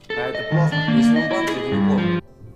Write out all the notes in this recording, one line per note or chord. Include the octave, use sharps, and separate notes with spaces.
A4
D#5
D#3
D4
A#3
D#5
E4
G#4
G2
F3